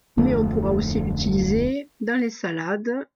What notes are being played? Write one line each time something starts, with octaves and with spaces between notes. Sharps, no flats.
D1 F2 D3 A3